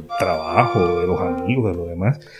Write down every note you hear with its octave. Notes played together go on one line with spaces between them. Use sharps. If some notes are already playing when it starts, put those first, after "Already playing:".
F5 D6
F4
A#4
C4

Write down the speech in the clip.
trabajo, de los amigos, de lo demás,